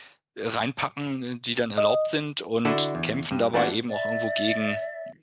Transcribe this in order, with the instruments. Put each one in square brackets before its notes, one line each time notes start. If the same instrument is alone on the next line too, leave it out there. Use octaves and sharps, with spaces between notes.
[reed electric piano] D#5
[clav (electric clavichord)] D3 D4 E4 F#4 A4
E2
G2
E3 A3 B3 C#4 D4 F#4
[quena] D5 [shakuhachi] E5